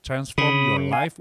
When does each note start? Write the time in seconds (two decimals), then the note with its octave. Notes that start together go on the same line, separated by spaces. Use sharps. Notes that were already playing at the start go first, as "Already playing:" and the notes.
0.38 C#3 B5 D#6
0.93 F5 G#5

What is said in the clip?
Transform Your Life,